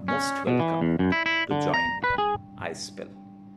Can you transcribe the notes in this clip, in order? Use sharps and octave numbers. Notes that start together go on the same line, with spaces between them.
C#4
B2
E3
E2
F#2
E4
E4
D3
A#5
B4
G#4